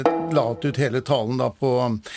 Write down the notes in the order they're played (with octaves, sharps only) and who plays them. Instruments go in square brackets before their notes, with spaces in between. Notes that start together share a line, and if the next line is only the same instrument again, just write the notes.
[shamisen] E3